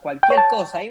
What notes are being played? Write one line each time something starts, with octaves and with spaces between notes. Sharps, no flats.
G5
C#5
A5